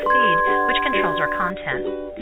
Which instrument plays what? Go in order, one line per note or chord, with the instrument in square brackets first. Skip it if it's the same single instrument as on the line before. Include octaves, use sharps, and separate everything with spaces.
[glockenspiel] C6 G#6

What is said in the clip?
feed, which controls our content.